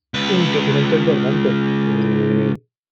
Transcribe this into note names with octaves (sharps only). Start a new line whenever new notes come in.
C#2 B4